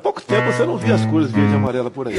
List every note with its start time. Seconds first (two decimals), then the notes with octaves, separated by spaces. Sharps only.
0.30 B2
0.82 A2
1.34 G#2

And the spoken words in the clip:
Pouco tempo você não via as cores verde e amarela por aí.